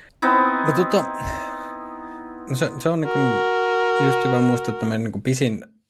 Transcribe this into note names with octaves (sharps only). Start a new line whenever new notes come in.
B3 C4 D#4 E4
F#4 A#4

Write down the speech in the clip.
No tota, no se, se on niin kuin just hyvä muistaa, että meidän niin kuin pisin